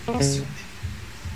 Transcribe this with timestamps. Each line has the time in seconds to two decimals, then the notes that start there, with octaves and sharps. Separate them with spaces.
0.08 A#3
0.14 B3
0.20 C#3